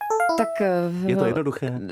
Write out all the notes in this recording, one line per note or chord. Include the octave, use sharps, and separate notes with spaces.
G#5
A4
F5
E4
E5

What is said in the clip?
Tak, je to jednoduché?